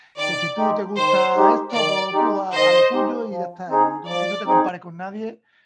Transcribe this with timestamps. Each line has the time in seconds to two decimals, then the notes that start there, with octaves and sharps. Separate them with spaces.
0.18 D#3 D5
0.57 G#3 D#4 G4
0.96 D#3 C5
1.35 G#3 D#4 G4
1.74 D#3 D5
2.13 G#3 D#4 G4
2.52 D#3 C5 D#5
2.91 G#3 D#4 G4
3.29 F3
3.69 C4 D#4 G#4
4.08 F3 D5
4.46 C4 D#4 G#4